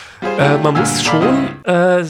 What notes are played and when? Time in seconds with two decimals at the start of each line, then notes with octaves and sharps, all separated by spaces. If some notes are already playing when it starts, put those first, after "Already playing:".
0.22 G3 F4 G#4 C5
0.40 F#3 A3 D4 E4 F4 G4
0.75 D2 G2 A#2 F5 G#5 E6
1.05 A#2 A4 D5 F5 B5 D6
1.20 C#2 G2 C4 E4 D#5 F5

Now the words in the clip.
Äh, man muss schon äh,